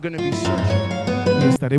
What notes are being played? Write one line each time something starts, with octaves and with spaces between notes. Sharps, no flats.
F4
E4
F#2
G#2
C#5
F5
B3
B4
C4